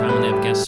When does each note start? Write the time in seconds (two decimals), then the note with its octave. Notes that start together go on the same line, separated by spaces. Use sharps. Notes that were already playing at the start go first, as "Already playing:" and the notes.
Already playing: A2 G3 E5
0.09 B4
0.32 G4